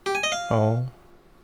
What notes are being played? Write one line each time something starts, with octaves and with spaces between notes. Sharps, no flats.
G4
G#5
D#5
F5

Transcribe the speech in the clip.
Ja.